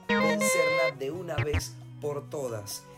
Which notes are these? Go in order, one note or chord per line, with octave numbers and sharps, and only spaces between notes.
G#3 A#4
C5
A#4
C5
A#2
F2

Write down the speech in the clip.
vencerla de una vez por todas.